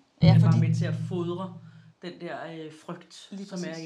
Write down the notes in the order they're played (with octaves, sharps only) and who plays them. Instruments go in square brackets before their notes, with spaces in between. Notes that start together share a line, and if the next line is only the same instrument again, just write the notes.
[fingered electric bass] A#2 D#3 E3